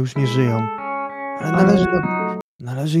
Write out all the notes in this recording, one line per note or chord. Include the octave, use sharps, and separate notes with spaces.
G#3 E4
A4
C#4
C#4
G3 F#4
F#3
F#4
F3
F#3 D#4
A3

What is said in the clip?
już nie żyją. Ale Ale- należy, należy